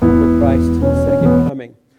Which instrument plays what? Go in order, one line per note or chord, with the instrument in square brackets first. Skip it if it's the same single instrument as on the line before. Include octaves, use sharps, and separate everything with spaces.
[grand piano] E1 B3 E4
E1
B2 C#4
C#4
E2 B3